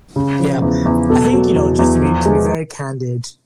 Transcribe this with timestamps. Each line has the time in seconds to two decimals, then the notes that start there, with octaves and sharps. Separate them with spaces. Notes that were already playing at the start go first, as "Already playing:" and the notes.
0.16 C#3
0.39 F3
0.62 E2
0.85 E2
1.10 B2 A4
1.33 F#3
1.56 E2
1.79 E2
2.02 F3
2.25 G#3